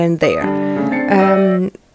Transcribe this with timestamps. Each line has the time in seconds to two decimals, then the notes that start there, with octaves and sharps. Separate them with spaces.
0.23 D#6
0.41 D3 G3 D4
0.76 C#3 A3
0.91 C4 D4 A6 C7 C#7
1.18 D5 E5 G5 E6 A#6 D#7